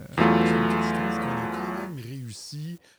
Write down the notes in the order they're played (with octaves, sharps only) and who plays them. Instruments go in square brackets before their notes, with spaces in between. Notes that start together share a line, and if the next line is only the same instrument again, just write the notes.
[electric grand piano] E2 E3 F#3 A3 F4